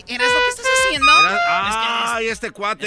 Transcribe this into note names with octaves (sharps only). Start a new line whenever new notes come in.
B4
C5
D#6
F5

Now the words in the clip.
Erasno, ¿qué estás haciendo? Ay, este cuate.